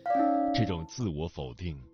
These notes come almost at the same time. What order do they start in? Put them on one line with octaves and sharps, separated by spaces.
F5 D5 C#4 D#4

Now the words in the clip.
这种自我否定。